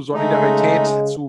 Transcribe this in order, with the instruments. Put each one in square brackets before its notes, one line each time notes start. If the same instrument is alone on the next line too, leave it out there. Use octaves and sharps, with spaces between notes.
[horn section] C#3 G#3 [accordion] A3 D#4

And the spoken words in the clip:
Solidarität zu